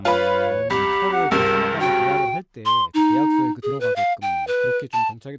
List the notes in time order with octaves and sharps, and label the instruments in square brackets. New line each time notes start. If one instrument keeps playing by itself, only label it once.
[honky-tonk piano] F4 B5 [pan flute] B4 [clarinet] C#5
[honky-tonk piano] C2 [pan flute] G4 [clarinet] B5
[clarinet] F#5
[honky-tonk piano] C#2 G2 C3 [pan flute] A#4 [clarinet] E6
[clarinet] F#4 [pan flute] G5
[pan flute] C6
D#4
G#4
B4
F5
G5
B4
A5